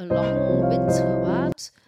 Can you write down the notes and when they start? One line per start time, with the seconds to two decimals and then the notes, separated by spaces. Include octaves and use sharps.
0.10 C2 C5 D#5
0.36 C#5
0.49 C3 F3
0.62 C#5 F5
0.88 C2 C5 D#5
1.27 C3 F3